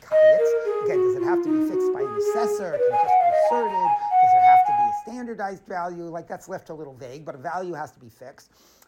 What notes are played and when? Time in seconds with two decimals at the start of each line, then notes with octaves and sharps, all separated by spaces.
0.12 D#5
0.38 A#4
0.65 G#4
0.91 F#4
1.18 F4
1.45 D#4
1.71 F#4
1.98 G#4
2.24 G#4
2.73 D5
2.78 B4
2.92 G#5
3.06 F#5
3.19 F5
3.32 D#5
3.43 G#5
3.49 A#5
3.67 A#5
3.84 G#5
4.11 F#5
4.25 F#5
4.38 F#5
4.65 G#5